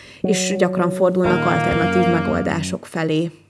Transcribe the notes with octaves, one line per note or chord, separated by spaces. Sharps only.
F#3
D#1 A#2 D#3 A#3
F#2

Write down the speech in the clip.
és gyakran fordulnak alternatív megoldások felé.